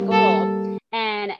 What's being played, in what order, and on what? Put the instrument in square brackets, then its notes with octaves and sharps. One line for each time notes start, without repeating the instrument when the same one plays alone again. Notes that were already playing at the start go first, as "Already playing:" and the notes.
Already playing: [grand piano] G3 A#3
[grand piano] G3 [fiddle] A4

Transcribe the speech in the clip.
goal, and